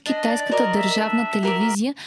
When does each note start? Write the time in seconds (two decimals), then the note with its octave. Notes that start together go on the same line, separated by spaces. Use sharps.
0.06 D4 D#5
0.29 D5
0.51 F#4 A#4 D5 D#5
0.75 E5
0.97 D4
1.43 F#4 A#4 D5